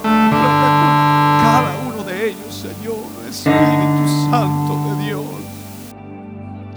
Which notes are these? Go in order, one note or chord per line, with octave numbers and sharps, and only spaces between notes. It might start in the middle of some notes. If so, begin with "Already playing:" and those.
A3
D3
D3 D#4